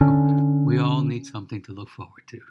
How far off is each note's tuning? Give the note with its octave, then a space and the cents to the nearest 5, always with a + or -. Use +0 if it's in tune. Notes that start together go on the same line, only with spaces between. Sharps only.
D3 +0 C#4 +0